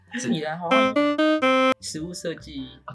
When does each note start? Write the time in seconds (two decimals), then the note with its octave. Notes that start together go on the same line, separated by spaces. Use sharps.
0.71 C4
0.96 D4
1.18 D#4
1.42 C4